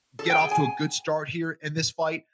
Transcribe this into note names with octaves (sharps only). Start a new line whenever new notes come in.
A4
G5
G#4
G#5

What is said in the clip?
get off to a good start here in this fight.